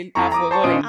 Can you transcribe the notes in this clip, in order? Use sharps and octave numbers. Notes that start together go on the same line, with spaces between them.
F2 E4 A#5 C#6
A#5 D6 D#6
C5 A5 C#6
A#2 C#4 F4 D#5 D#6 D7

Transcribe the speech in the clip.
a fuego lento.